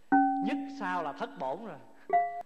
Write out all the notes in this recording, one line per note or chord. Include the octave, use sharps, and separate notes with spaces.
C#4
G#4 F5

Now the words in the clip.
Nhất sao là thất bổn rồi.